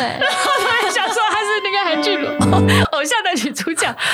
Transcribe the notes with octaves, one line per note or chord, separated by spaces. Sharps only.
F#5 C#6
C6
D4 F#5
G2 A4 B4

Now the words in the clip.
然后他想说她是那个韩剧偶像的女主角，